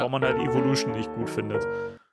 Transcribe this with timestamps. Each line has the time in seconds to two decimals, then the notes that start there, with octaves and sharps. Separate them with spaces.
0.22 A#2 A#4
0.30 A4
0.39 F#4
0.47 A4
0.55 A3 C#4
0.89 D#2
1.21 D#3 F#3
1.54 F#1 A#4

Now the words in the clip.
warum man halt Evolution nicht gut findet.